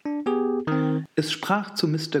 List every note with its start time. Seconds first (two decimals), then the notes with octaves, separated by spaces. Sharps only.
0.06 D4
0.26 B3 G4 G#4
0.67 D#3 C4